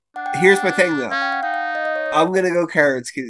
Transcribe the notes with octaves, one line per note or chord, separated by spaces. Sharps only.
D4 F#5
G5
F#5
D4
C#4 F5
G5
F#5
D#4 F5
F5
D#5
D#5
C#5
C#5